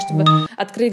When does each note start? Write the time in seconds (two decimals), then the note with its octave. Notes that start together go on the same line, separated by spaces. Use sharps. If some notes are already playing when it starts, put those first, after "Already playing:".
Already playing: G5
0.09 D#3
0.26 D#6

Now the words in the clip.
чтобы открыть